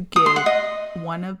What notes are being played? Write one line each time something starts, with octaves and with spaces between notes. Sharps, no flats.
D#6
C6
F#5
D#5